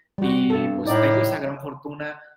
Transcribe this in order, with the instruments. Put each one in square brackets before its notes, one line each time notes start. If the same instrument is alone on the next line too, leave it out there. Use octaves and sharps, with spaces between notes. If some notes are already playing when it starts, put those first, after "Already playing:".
[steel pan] G3 F#4
[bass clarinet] G2 [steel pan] A4
[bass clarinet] A2 [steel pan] D#4 D5